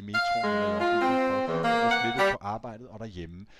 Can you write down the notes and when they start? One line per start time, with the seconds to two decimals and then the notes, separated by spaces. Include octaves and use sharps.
0.14 F5
0.44 G#3
0.80 F4
1.01 C4
1.48 E2
1.64 A#3
1.91 F#5
2.17 G3